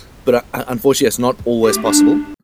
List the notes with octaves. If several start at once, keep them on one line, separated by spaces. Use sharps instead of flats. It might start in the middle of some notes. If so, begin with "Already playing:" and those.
G4
A3
D4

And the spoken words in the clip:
but uh, unfortunately, it's not always possible.